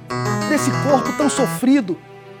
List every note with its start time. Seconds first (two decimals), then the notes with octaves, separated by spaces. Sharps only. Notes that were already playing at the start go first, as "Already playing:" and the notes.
0.10 B2
0.26 G#3
0.41 D#4
0.58 B2
0.73 E3
0.89 D#2
1.05 B3
1.21 C#3
1.37 E3